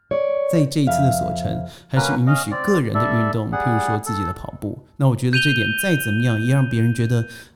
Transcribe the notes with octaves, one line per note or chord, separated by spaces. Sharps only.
C#5 D5
F2 E5 F5
F#3 A#3 C#4 B4
C#4 D#5 F5
C4 D5
G3 A4 D5 E5
G3 G#4 F#5
A4
G6 D#7 F7 G7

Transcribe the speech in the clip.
在这一次的所成，还是允许个人的运动，譬如说自己的跑步。那我觉得这点再怎么样，也让别人觉得